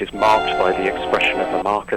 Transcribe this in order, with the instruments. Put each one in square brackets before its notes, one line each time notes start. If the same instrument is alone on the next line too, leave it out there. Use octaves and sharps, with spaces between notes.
[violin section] C4 D#4 F#4 A4 F5
E5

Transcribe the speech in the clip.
is marked by the expression of a marker